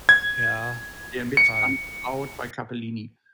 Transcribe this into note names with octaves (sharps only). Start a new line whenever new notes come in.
G#6
C#7